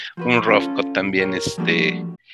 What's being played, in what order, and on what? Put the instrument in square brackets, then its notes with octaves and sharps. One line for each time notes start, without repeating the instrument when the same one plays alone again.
[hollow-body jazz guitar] F3 F#4 B4
C#4 F4 A4
G4 A#4 C#5 G5
F3 G3 A3 A#3 D4 F#4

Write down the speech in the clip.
un rough cut también, este,